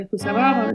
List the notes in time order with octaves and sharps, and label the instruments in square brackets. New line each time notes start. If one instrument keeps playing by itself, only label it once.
[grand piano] G2 [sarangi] C#4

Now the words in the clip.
il faut savoir euh,